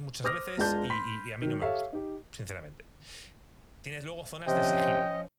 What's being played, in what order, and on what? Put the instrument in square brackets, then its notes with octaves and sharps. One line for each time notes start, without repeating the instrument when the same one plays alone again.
[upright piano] C5 D6 D#6 F6 A#6
E1 G#3 F4 D5 A5 G6
B5 C6 B6
D#3 F#3
G4 A4 C#5 E5 F5
D#4 G4
[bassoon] C3 [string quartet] F3 C#4 [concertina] D#5 [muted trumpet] G5